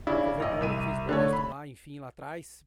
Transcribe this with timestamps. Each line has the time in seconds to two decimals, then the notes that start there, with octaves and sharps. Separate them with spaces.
0.07 C#3 D4 E4
0.40 A1 D#5
0.61 C2 E5 D#7
1.09 D3 A3 C#5
1.33 B5